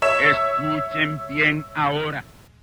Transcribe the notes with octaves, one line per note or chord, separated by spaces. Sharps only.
C#5 E5 E7